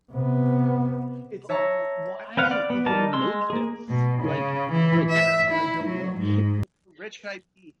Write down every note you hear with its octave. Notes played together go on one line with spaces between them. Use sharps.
C3 B3
C#5 E5 A5 A#5 C#6
C4 B4 F5 F#5
D5
B3
G3 D#4 A#4 A5 D6
G#3 C6 E6
A#3 G#4
B2
C#3
E3
E5
E4
F#3
G#2